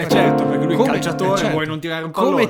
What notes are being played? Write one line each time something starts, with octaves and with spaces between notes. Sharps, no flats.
D3 A3 C4 F4 A#4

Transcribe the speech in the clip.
Eh certo, perché lui Come- calciatore, eh certo. vuoi non tirare un Come pallone?